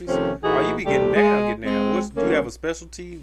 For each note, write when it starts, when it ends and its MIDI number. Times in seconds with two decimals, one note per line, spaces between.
0.08 0.32 48
0.08 0.32 51
0.08 0.32 53
0.08 0.32 57
0.08 0.32 60
0.08 0.32 61
0.43 0.75 46
0.43 0.75 52
0.43 0.75 63
0.43 0.75 66
0.43 0.75 68
0.43 0.75 69
0.85 1.11 39
0.85 1.11 48
0.85 1.11 55
0.85 1.11 57
0.85 1.11 67
1.15 1.51 56
1.65 2.03 56
1.65 2.03 60
2.17 2.41 50
2.17 2.41 54
2.17 2.41 57
2.17 2.41 58
2.17 2.41 61